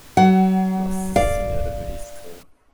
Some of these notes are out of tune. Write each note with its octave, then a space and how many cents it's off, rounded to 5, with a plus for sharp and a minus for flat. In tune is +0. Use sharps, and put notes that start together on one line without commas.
F#3 +35 F#5 +25
D5 +0 F5 -5